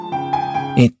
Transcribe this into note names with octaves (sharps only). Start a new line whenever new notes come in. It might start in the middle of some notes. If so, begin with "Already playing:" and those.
Already playing: F3 G#3 A5
C#3 G5
G#5
C#3 G5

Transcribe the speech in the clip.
It